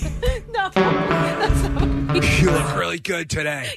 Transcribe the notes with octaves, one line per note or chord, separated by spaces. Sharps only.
D3
F#3
E3
D3
E3
D3
C#3
C#3
D3
C#3
D3
C#3